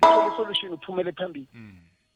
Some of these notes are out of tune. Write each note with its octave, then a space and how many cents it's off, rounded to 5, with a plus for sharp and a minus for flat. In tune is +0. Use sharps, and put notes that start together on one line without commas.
E4 +0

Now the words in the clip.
uthole isolution uphumele phambili. Mm.